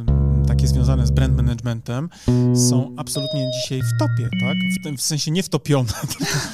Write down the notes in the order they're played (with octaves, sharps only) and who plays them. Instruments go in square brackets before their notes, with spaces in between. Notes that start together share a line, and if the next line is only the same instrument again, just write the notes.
[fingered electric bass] C#2
B2
[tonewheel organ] D#5
A#2
F#3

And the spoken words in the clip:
takie związane z brand managementem są absolutnie dzisiaj w topie, tak? W, tym, w sensie nie wtopione, tylko,